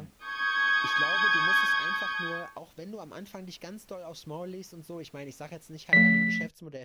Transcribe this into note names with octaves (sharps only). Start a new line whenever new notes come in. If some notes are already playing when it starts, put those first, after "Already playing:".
A5 C#6 D#6 G6 G#6
F3 A3 B6